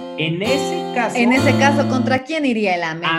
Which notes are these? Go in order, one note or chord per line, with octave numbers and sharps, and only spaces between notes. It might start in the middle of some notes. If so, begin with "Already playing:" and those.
Already playing: F3 C4
F3 C4 G4
A2 F3 D4 F4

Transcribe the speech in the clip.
En ese caso, En ese caso, ¿contra quién iría el América?